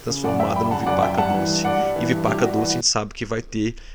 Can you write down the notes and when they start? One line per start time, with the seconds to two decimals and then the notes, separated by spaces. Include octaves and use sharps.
0.09 C#3
0.24 F#2 D5 F#5
0.40 F#2 E5 G5
0.56 G3 G5 B5
0.71 C#3 F#5 A5
0.86 F#2 D5 F#5
1.02 F#2 E5 G5
1.18 G3 F#5 A5
1.34 E3
1.49 G2
1.65 G2 D5 F#5
1.80 G3
1.96 E3
2.11 G2
2.27 G2 E4 G4
2.42 G3 F#4
2.58 E3 F#4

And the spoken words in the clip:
transformado num vipaca doce. E vipaca doce a gente sabe que vai ter